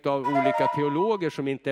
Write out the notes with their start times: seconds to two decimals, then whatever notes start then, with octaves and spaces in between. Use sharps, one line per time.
0.24 B5
0.34 F5
0.44 D#5
0.53 A#5
0.63 B5